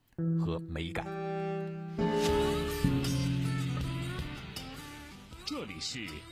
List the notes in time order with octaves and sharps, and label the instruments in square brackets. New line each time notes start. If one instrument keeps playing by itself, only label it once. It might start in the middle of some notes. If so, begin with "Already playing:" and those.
[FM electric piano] E3
[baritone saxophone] G3
[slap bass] F3 A3 [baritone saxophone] D4 [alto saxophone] G#4
[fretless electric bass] C3 F3 C#4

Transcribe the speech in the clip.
和美感。这里是